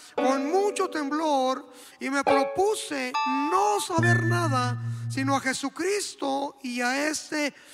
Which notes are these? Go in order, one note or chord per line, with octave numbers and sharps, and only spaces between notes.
B3 C#4 D4
A4 C#5 E5 G5 G#5
A5 D6
A#2 A6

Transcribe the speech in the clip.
con mucho temblor y me propuse no saber nada sino a Jesucristo y a este